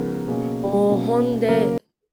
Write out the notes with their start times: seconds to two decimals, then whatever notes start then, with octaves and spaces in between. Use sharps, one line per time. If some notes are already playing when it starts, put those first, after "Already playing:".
Already playing: C#3 F3 B3 A#4
0.28 B2 A#3 C#4 G#4
0.89 B2 A#3 C#4
1.49 C#3 F#3 A#3 A#4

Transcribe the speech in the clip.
もうほんで、